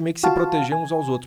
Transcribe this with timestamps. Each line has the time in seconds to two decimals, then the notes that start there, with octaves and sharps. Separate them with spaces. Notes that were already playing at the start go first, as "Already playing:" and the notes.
0.23 F4 F#4 F5 A5
0.72 G#5